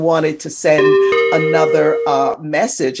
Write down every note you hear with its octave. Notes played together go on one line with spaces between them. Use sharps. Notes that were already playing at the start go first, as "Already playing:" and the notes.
G4
A#4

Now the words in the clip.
wanted to send another uh, message.